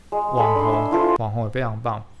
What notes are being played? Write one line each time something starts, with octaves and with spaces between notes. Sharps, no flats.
G#3
G#3 A4 B5
D4 C6
E5 G#5
E4 F4 A4 C5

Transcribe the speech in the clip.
网红，网红也非常棒，